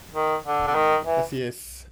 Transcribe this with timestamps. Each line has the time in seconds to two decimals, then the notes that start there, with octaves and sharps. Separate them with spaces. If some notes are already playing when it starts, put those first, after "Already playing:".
0.14 D#3
0.45 D3
0.67 D3
0.75 D#3
1.05 E3